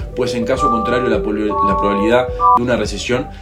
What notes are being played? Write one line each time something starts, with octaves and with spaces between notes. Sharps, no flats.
B4
D5 G5 D6
G4
D5 A5 C#6
B4
F#5 B5 D6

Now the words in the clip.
pues en caso contrario la, la probabilidad de una recesión